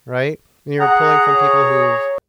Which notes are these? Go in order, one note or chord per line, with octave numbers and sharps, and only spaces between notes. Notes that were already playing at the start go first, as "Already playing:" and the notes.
G#4 F#5 A#5
C#5